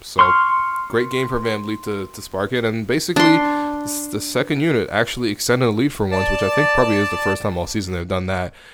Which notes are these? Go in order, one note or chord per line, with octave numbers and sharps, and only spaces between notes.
C6 C#6 F6
D4 C6
D5 A5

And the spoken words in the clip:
So great game for VanVleet to, to spark it. And basically, this, the second unit actually extended a lead for once, which I think probably is the first time all season they've done that.